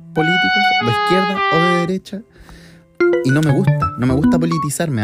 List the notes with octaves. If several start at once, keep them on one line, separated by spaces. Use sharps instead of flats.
F#5
G#4
G4
F4
B4
F#6
C#3
D3
E6
E2
B3
C#6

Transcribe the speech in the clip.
políticos, de izquierda o de derecha, y no me gusta. No me gusta politizarme.